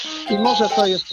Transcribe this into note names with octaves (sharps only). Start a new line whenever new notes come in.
D#4
C5 F5 G5
F#4 B4 G#5 A5
A4 D#5 G5 A5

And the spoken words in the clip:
I może to jest